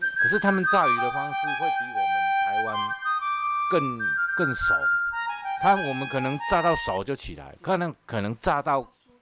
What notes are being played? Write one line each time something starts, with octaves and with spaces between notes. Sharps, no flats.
G6
G#6
G6
G6
D#6
D6
G5
G5
G5
G#5
G5
G5
D6
C6
G6
D#6
D6
G6
F6
G6
F6
G6
F6
F6
A#5
G#5
G5
G5
G#5
A#5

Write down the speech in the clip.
可是他们炸鱼的方式会比我们台湾更更熟，他我们可能炸到熟就起来，可能可能炸到。